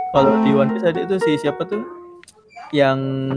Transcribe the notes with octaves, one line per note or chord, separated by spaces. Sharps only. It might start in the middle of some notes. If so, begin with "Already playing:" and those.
Already playing: F#5
A3 C4 A#5
F#4
A#4
F#4
A#4
F#4
F4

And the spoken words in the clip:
Kalau di One Piece ada itu si siapa tuh? Yang